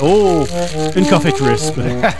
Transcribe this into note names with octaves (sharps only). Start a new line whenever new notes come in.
G#4
F3
D#3
D4
G4
G#4
D#3
B2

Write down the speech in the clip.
Oh! Une Coffee Crisp.